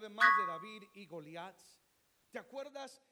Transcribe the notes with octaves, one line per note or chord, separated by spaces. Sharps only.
C#6 D#6 F#6 G#6 A#6 B6